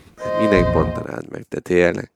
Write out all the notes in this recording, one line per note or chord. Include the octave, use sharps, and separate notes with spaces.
C5 D#5
A#1 E2